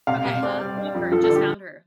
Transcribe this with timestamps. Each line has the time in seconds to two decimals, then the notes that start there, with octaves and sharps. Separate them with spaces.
0.07 C3 F5
0.25 C3
0.42 C4 D5
0.60 G3
0.77 D4
0.95 F2
1.12 F3 A4
1.24 A4
1.29 D3
1.36 G4